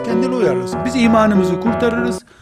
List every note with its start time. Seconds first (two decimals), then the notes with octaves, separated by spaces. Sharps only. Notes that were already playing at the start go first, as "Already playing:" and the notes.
Already playing: C3 B4 D5
0.10 F#3
0.42 F#3
0.72 E2
1.04 E2
1.35 F#3
1.66 E2
1.97 F#3